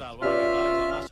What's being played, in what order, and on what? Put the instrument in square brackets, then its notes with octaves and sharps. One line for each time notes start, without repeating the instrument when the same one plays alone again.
[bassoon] C#4 [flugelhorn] F4 [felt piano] G4 B4 D5 [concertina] E5 F6